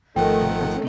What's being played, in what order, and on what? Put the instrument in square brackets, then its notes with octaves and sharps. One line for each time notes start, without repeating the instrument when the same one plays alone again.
[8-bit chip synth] G#1 F3 F#5 [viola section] D#3 A3 [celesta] G5